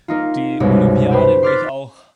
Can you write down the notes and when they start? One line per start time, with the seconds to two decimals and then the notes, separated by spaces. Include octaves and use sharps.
0.08 A#3 D#4 F4
0.60 C2 F#2 B2 G#3
1.11 G4 B4 C5 B5
1.43 C6 D6 F6 F#6 A6 B6